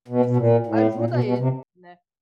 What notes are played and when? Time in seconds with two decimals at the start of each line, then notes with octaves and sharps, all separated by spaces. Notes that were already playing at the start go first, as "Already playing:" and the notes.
0.08 B2
0.26 B2
0.36 A#2
0.67 A2
0.95 A#2
1.10 B2
1.24 B2
1.38 C3